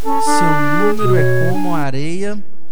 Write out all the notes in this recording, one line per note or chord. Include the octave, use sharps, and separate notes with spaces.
C#4 A4
D4
G#4
B2 D#6
C#5
D4 G#5